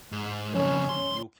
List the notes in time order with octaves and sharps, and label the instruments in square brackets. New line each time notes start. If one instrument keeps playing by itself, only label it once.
[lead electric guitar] G#2
[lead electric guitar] F2 C#3 [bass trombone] C#4
[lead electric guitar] C6